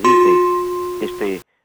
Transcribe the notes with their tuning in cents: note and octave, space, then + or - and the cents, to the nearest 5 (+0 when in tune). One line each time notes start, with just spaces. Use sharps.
F4 +45 C6 +5